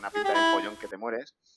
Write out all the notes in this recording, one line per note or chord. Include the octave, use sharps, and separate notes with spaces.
G#4
G4
E4